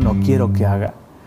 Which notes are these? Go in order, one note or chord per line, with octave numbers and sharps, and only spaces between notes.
G2